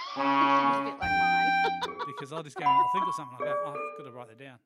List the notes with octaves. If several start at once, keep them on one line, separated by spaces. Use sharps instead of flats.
C#3 C#4
F2 D4 G5
G#4
F#5 B5
C#6
G#4 D5
A4